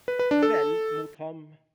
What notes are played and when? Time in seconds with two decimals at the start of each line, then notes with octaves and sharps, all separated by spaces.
0.08 B4
0.19 B4
0.31 D4
0.43 A4